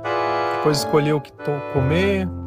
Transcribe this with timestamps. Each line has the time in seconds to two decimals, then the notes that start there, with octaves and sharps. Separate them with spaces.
0.04 F4 G#4 B4 D5 E5 F#5
0.68 A3 A#3 C#4 D4 G#5
1.39 D4 F#4 A4 B4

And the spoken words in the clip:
depois escolher o que comer,